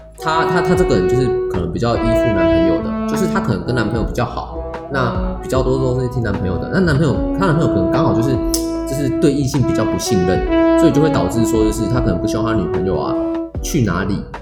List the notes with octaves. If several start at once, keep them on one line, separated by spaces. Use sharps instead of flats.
F#4
E4
E4
A3
E3
E3
F#3
F#4
E4
B3
B3
C#4
E4
E4
F#4
E4
C#4
E4
E4
E4
F#4
E4